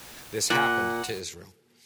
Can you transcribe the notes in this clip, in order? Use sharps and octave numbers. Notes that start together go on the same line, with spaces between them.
A#2 F#5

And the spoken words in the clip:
This happened to Israel.